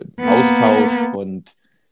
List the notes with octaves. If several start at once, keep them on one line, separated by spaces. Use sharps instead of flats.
A#3 B3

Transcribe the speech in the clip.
Austausch und